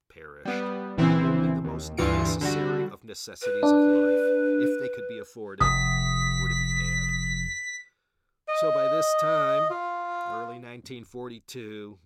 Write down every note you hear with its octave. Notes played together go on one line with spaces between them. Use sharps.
G3 B3
A#1 C#3 E3 C4 E4
D#2
D2 G2 E3 F4 C#7 D7
D3 G3 F#4
B4
D4
F1 D#6 B6
D#5
F4